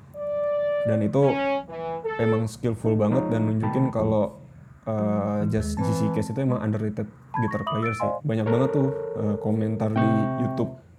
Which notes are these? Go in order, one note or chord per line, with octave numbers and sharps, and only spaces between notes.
D5
C#4
E3
A4
D#4 A4
F3 G#3 D#4 C#5 A#5
B2 D#3 A3 G5 A5 B5
E2 G#2 F3 G#3
F#3
E3
D#2 G#3
E3 C4 A5
G#3
A5 B5 G#6
C#6 A#6
E5 B5 D6 D#6 F#7
E6 A6 D7
C5 D5 D#5 F5 G#5 C6
A4 A#4 C#5
C3 G5 C#6 G6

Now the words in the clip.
dan itu emang skillful banget dan nunjukin kalau uh, just GC Case itu emang underrated guitar player sih. Banyak banget tuh uh, komentar di YouTube